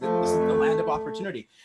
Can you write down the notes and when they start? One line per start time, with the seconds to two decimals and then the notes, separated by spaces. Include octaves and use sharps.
0.01 F3 A3
0.20 F2
0.39 A3